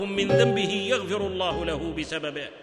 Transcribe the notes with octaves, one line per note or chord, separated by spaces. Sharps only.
B3 D4
C3 G4 C#5
G2
F2
C2 G#4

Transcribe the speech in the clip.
من ذنبه يغفر الله له بسببه.